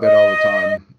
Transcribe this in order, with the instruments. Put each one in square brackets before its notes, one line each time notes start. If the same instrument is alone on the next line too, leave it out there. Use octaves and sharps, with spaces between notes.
[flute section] D#5